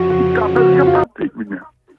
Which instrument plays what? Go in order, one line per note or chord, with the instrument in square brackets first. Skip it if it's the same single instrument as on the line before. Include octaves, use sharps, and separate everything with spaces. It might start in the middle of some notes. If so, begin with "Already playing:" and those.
Already playing: [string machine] F2 C#3 F3 [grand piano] F#4
[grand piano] F#4
F#4
F4